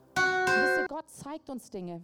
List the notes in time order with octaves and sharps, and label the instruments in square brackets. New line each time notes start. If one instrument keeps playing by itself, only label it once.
[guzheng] F#4
C5